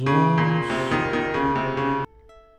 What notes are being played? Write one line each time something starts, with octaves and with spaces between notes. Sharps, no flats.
C#3
A#2
C3
D#3
D#3
C#3
C3
C#3